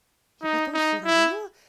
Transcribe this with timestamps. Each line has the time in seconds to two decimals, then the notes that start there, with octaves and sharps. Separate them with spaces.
0.43 D#4
0.74 D#4
1.05 E4